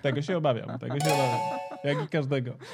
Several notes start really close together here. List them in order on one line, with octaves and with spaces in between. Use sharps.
F#5 C#5 G#5 A5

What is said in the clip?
Tego się obawiam, tego się obawiam. Jak i każdego.